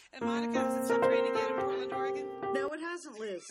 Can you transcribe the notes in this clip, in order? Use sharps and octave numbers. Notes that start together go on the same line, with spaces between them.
A#3
C4
A#4
C5
A#4
A4
G4
G4
G4